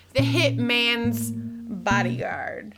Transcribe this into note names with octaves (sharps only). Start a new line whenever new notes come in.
A#2 C#4
A2 A#3
B2 A#3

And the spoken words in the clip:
The Hitman's bodyguard.